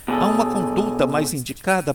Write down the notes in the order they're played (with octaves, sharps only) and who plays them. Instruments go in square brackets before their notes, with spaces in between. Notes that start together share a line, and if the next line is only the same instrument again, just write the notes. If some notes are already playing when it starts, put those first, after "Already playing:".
[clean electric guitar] B2 G#4 A4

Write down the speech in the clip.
há uma conduta mais indicada